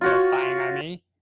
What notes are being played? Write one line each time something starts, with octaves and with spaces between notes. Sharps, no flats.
F4 F#4 C#5